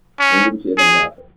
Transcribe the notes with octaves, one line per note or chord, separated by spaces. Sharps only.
C#4
G#4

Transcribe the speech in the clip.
Ini rusi yang munafik.